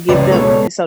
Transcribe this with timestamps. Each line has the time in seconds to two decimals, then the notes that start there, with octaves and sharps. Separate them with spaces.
0.09 C#2 B4 D5
0.31 B2 G#3 B3 A4 C#5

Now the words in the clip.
give them, so